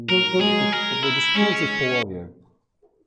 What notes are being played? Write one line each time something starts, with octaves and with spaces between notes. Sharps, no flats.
F#3 A#4
F#3
G#3 G#4
A#4
E4
G#3 C#4